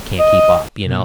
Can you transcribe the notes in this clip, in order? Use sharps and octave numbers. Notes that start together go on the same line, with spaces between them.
D#5